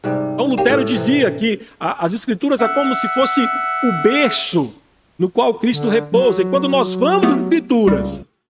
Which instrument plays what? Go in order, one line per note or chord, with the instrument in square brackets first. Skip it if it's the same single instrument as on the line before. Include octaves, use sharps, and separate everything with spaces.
[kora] G#2 C3 G3
[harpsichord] A#3 C#4 G4
[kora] A2
C3 E3
[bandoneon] E5 F#5
[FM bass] D3
F#3
[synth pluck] A3 B3 G4
[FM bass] C#2 [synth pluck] G3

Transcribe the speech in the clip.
Então, Lutero dizia que as Escrituras é como se fosse o berço no qual Cristo repousa. E quando nós vamos às Escrituras,